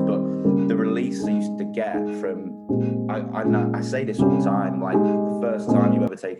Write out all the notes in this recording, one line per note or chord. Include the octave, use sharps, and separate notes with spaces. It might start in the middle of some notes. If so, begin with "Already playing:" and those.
Already playing: D#3 G3 C4 D#4
C#3 G3 A#3
G#3 D#4 G#4
G#3 D#4 G#4
A#2 G#3 C4 G4
A#2 G#3 C#4 F4 G#4
C3 G3 C#4 G4
G#3 D#4 G4
A#2 G#3 C4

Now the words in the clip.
But the release I used to get from, I, I, I say this all the time, like the first time you ever take